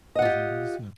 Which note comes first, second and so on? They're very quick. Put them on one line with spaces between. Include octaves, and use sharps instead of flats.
D#5 F#5 F4 G4